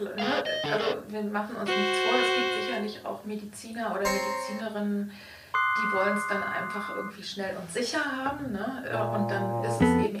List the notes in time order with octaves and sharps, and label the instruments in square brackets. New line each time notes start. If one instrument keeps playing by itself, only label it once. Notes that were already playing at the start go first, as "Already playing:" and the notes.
[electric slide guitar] G#4 B4 F5
D#5
D3 A4
G#4 A#4 C5 D5
[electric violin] F#4 C5
[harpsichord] C4 C#5 A#5 C6
[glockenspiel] C6 D6 D#6 F#6 C7
[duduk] A#2
[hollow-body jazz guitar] F2 B3 [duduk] A4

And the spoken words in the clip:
ne, also wir machen uns nichts vor, es gibt sicherlich auch Mediziner oder Medizinerinnen, die wollen es dann einfach irgendwie schnell und sicher haben. Ne? Und dann ist es eben